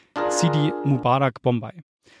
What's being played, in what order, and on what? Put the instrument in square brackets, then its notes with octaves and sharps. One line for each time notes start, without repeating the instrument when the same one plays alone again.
[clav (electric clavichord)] D4 F4 G#4 A#4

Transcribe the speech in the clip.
Sidi Mubarak Bombay.